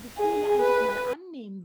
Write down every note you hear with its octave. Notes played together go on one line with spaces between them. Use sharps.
G#4
B4